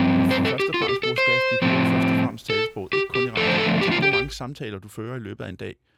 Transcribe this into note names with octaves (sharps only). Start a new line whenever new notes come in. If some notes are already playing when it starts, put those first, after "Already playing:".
Already playing: G2 F3 C4
C5
A4
G4
F4
A4
G4
A4
C5
A2 F3 C4
A4
G4
G4
D3 F3 A3 D4 A4
C5
A4
G4
F4
G4
G4